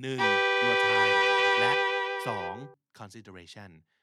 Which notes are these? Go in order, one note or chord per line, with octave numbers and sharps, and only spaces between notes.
G4 B4